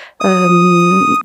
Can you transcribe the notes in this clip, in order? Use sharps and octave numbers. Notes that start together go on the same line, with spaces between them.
D#6